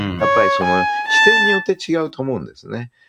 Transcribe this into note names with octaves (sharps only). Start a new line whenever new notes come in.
C#5
G#5
A5